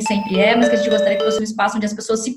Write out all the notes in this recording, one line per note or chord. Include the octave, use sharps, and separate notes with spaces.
A5
A4
D5
D5
A4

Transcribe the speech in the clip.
sempre é, mas que a gente gostaria que fosse um espaço onde as pessoas se